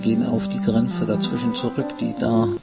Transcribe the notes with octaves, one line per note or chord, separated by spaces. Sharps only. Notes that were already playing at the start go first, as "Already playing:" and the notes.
Already playing: G3
G3
F3
E3
G3
B3
B3
B3
C4
D4
F4
F4